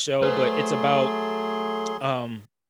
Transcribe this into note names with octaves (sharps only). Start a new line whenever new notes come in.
F#3 A3 G#4 B4 C5 C6